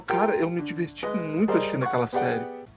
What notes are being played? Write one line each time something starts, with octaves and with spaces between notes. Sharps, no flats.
F4 G4 A#4 G5
D3
G#3 B4 D#5
G3 G#4 A#4 C5 D#5
F#5 C#6
B3 G4 G#4 D5 F#5 G5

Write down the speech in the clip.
Cara, eu me diverti muito assistindo aquela série.